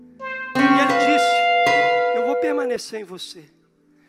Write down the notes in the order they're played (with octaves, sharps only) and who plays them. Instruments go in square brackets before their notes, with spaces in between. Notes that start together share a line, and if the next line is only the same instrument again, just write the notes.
[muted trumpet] C5
[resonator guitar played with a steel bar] C4 C#4 [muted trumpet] G4
[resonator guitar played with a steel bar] B4 [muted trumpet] F5
[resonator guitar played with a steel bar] B4